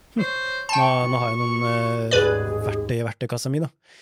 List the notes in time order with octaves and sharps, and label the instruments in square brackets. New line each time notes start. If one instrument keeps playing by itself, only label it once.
[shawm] C5 [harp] C#5
[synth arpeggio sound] G5 A5 [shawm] C#6 [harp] G6
[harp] B3 F#4 C5
[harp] A1 D#2 G#2 [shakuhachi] G#4 [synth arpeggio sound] B4 D5